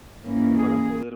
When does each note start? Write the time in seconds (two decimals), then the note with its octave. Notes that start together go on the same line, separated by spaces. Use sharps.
0.23 G#2 E3 A#3 C#4
0.55 G#4